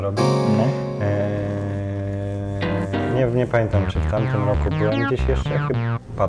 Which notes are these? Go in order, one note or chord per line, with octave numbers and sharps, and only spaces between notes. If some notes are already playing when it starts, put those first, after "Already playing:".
C#3 F#3 G#3 A#3 C4 C#4
G#2 F3 D4 D#4 F4 B4
C#3 B3 D#4 G4 A#4 F5
F#2
D#2
C3
D2
D#3
C#4
C2
D3
A#2